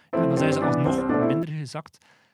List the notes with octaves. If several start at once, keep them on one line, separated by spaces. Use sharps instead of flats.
F3 A3 C4 E4
G2 C4
C4
E3 B3 D4
C2 C4
C4
B2 A3 C4 D4
E4